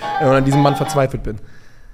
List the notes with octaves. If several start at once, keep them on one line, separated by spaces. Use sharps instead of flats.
A3 D#4 G#4 A4 B4
G4
C5
B3 G#4 C5 D5
G3
F#3 G3 B5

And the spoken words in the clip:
äh, und an diesem Mann verzweifelt bin.